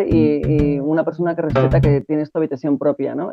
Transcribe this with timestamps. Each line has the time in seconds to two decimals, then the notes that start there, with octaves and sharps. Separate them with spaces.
0.11 A#2
0.43 C#3
0.59 D#3
1.50 A#2
1.55 C3
1.71 C#3
1.83 C#3